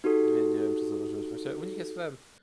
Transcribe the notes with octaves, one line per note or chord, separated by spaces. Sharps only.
D#4 F#4 G4 A4